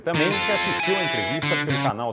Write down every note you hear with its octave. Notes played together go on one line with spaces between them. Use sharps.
D#3
F4 A4
E5 G#5
D3
C#3